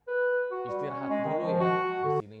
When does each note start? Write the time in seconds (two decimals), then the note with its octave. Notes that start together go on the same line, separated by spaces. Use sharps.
0.08 B4
0.51 F#4
0.69 G3
0.89 C#4
1.10 G#3
1.25 D#3
1.42 F3
1.60 F#4
2.04 D3